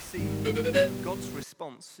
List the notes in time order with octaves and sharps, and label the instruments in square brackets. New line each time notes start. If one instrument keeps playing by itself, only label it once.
[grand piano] G#1 G#2 D#3 G3
[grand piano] G#2 F3 A3 [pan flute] A4
[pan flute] A#4
B4
[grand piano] B2 G3 [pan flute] C#5